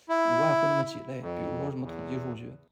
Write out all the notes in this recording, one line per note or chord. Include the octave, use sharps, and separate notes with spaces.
E4
F2
E2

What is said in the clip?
无外乎那么几类，比如说什么统计数据